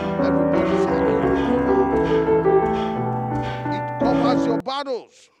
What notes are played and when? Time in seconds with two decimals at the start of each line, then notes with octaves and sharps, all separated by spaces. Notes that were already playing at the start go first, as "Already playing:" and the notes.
Already playing: E2 G3 D4 E4
0.19 E2 C#4
0.36 D4
0.53 F#3 E4
0.71 G4
0.88 C#2 B4
1.05 A4
1.23 C#2 F#4
1.46 B3
1.57 C#2
1.68 G4
1.92 E3 A4
2.09 A4
2.27 E3 A4
2.45 G4
2.62 A3
2.96 B2
3.31 D4
3.65 D4
4.01 E3 C#4
4.24 C#4
4.35 E3